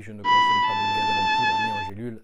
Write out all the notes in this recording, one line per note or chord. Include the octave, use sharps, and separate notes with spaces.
B5
A5